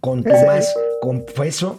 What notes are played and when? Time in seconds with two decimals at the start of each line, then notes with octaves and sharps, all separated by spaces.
0.30 D5 G5
0.76 A#4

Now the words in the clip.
contumaz, Ese- confeso,